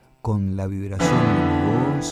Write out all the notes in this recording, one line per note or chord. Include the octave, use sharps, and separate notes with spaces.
F2 D3 E3 B3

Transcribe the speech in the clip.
con la vibración de mi voz,